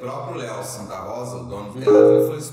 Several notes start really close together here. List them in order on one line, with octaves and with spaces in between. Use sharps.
G#4 D#4 C5 A#4